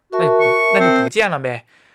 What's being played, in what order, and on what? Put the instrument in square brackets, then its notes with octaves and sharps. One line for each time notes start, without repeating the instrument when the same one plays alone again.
[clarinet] F#4 [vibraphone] A#4 E5 A5
[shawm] C#6
[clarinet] C4 [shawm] C5